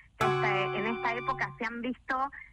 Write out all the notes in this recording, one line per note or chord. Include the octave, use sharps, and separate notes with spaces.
C#3 F#4 F#5 G5 C6 D6 E6 G#6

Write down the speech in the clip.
que esta- en esta época se han visto